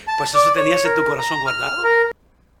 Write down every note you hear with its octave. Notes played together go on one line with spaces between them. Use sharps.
A5
D5
C#5
A#4
A#5
F6
A#4